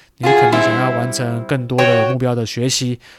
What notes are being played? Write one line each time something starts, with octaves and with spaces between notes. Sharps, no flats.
F4 F#4 G#4
G3 C4 E4
F#4 C#5 G5